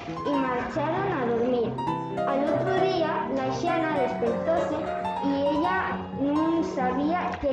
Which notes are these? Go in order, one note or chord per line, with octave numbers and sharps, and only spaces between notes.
E3
C6
B5
G3 A#5 C6
A#3
C3
E3
G3
A#3
C3
A#5
E3 A5 B5
G3
D#5 F5
A#3
D5 E5
C3
F5
E3 E5 F#5
G3
A#3
C3
D#3 E5 F#5
F#3
E5 F#5
F#2
C5 D5
F#2
E5
D#3 C#5 D#5
F#3
D#5 F5
F#2 A5
G#5 A#5
F#2
D#3 A#5
B5
F#3 G#5 A#5
F#2
F#2
D#3 A#5 C6
F#3
F#2
F#2